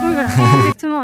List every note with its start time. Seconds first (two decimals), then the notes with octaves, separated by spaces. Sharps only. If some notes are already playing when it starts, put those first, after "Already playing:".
Already playing: B3
0.38 C#4 F#4
0.56 G4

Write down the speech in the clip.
Oui, voilà, exactement.